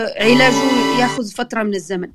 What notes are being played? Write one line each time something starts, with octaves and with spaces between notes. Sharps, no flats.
D3 G3 A3 C#4 B5